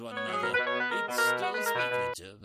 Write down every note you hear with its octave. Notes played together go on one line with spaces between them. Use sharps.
B3
C#5
F#3
G#4
B2 A#4
B4
B2
C#5
B3 B4
G#3 A#4
B2
A#4
B2
B3 F#4
G#3 B4
A#4
B2 B4
B2